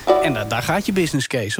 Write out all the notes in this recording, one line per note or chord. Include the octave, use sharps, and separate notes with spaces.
E4 F#4 D5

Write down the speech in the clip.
En da- daar gaat je business case.